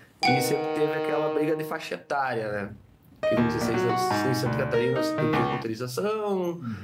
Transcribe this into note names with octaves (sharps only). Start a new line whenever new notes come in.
D#3 B4 F#5 G5
D#5
D#2
A#1
F#3
F#4
G#2
D2
A#4
D#4
D#3
C#2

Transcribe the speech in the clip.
E sempre teve aquela briga de faixa etária, né? Que com 16 anos em Santa Catarina você podia com autorização.